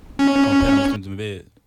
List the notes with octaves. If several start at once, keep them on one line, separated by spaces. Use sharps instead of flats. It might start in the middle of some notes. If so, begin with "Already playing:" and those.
C#4